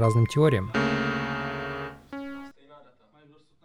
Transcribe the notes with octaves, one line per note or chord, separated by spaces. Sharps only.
C6
D2 C#3 A3 A#3
C#4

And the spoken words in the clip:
разным теориям.